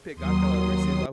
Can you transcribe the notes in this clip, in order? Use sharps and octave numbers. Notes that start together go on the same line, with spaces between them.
D#2 D#3 F#3 C6 D#6